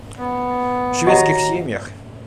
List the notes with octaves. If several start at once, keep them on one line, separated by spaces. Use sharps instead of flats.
B3
D#3 F#4 G4 C#5 D#5 F#5 A#5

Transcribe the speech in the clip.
В шведских семьях–